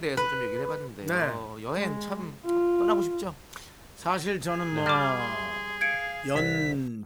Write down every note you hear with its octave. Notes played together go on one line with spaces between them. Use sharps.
B4
G#3
F4
G#4
G3 D6 F6
C6
F5 G#6 C#7 D7
C2 B6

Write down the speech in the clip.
대해서 좀 얘기를 해봤는데요. 네. 여행 참 떠나고 싶죠. 사실 저는 뭐, 연